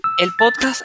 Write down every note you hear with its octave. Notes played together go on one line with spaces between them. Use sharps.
E6
A6